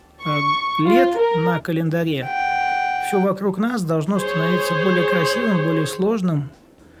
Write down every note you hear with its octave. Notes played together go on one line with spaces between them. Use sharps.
C#6
F4
A#4
F#5 G5
G#4 C5 C#5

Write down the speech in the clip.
э, лет на календаре все вокруг нас должно становиться более красивым, более сложным.